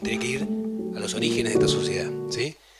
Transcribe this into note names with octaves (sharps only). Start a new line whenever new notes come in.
A3 G4
A3
F#3
A#2
D3 F#4